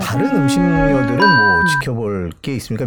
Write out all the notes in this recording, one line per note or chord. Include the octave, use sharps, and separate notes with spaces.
C#4
B5 G6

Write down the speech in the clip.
다른 음식료들은 뭐 지켜볼 게 있습니까?